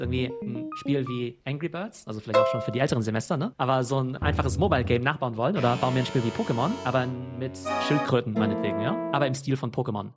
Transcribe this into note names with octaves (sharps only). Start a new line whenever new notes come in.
F2
C4
A#4
G#3
D#4
D#6
C#4
D6
C5 E5
E2 G2
F#2 E4 A4 A#4
B3 C#4 E4 G4 C#5 D#5 D#6
F3 A3 A#3 E4